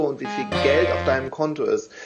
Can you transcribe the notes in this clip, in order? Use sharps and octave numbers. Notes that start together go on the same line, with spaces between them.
G#3
F2 F3 D5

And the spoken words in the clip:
und wie viel Geld auf deinem Konto ist.